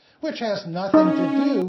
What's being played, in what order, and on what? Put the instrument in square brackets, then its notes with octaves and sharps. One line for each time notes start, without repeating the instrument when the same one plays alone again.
[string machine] C#4 [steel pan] D#4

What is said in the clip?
which has nothing to do